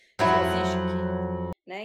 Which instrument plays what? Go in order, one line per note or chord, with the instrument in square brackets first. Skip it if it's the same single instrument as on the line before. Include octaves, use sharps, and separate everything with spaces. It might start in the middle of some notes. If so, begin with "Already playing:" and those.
[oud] F2 F#3 E4